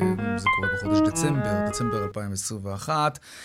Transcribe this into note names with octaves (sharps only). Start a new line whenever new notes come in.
F#3
A#3
C6
B4
D#4
E3
G#3
G#4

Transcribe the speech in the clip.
זה קורה בחודש דצמבר, דצמבר 2021.